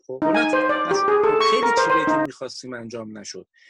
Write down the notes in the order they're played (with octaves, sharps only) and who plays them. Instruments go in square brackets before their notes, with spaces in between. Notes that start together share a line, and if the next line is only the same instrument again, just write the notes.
[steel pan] D#4
G#5
C5
D5
G4
G#4
A4
C#6
A#4
C5
C5
D#4